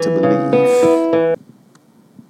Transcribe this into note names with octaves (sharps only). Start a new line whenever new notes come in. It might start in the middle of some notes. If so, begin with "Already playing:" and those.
Already playing: E3
C#3
B3
E4
E3